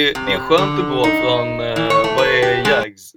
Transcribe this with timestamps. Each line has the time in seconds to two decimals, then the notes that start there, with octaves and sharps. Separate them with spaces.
0.15 C3
0.58 D3
1.04 D#4
1.76 E3
1.90 C#5
2.04 A3
2.18 B4
2.42 G4
2.65 G#3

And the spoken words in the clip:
ju det är skönt att gå från, eh, vad är Jags?